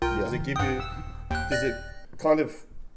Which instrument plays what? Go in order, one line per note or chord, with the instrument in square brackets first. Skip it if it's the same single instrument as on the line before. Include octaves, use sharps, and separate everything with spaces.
[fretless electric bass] B1 [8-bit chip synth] F4 [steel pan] A#4 G5
[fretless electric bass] C#3 E3
[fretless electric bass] D#1 [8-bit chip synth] G2 D#6 [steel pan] F#5 G5
[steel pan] E6
[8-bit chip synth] D#2 F#6 [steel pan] G5
[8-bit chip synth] D5 F#6 A#6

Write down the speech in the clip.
Yeah. does it give you does it kind of